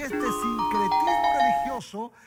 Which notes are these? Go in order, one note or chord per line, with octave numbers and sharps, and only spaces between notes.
D4 F4 G#4
D6
C6 D#6
C6 D#6
A#5 D6
A#5 D6
G5 A#5
F5 G#5
F5 G#5
F5 G#5